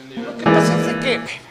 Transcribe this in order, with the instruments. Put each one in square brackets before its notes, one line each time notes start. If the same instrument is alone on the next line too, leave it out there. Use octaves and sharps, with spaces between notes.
[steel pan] A#3
[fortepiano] E3 [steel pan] G#3 A#3 D5